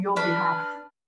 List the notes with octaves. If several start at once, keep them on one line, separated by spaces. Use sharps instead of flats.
D4 B4 B5 F6